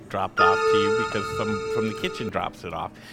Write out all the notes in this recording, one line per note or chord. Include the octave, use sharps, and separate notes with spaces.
A4 D#6 F6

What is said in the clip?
dropped off to you because some from the kitchen drops it off.